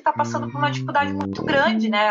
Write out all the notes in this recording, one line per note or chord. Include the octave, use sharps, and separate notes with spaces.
A#2
C3
G2
D#1
A3